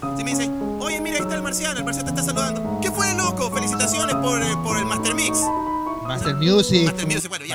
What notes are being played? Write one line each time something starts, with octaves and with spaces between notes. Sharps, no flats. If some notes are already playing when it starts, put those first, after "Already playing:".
C#3 D#6
C#4
G#3
D#4
F#3 E6
F#3
C#3
E2
A3 D#6
G#2
G#2
F#3
G#2 C#6
E6
A3
C#6
E6
C#3 D#6
D#6
E2
C#6
A2 B5
C#6
D#4
D#6
D#4 C#6
A5
B5
D#4
B5
E4 C#6
D#6
F#3
E6
B3
F#3
D#3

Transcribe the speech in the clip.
Si me dicen, oye, mira, ahí está el marciano, el marciano te está saludando. ¿Qué fue, loco? Felicitaciones por, eh, por el Master Mix. Master Music. Master Music, bueno, ya.